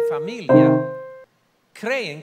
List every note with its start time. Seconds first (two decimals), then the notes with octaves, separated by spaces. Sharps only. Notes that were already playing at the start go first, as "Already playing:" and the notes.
Already playing: A#4
0.49 C3 D#3 C5